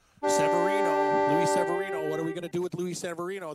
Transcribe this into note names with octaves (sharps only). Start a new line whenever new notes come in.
D4 G4